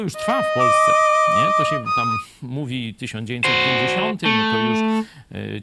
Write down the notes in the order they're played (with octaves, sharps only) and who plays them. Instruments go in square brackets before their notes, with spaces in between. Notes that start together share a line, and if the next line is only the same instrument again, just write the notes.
[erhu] D#5
[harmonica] D6
[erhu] D#6
[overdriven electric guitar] F#4 C5
A3